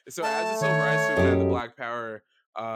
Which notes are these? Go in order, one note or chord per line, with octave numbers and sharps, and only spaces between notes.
A3 A5
D#3 C#5
F#2 F#4 G4 A4 D#5